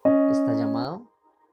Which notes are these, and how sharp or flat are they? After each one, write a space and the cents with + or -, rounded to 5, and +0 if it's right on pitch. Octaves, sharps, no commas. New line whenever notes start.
C#4 +0 D#5 +0